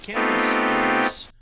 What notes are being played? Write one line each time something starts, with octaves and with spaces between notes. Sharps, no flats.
A3 B3 C4 D#4 F4 G4